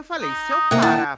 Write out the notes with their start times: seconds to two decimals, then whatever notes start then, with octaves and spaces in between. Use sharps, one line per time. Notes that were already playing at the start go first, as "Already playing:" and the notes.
0.22 D#4
0.51 D#6
0.71 C3 A#3 D#5 F#6
0.82 D#3 E4 F#5 A5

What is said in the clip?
eu falei, se eu parar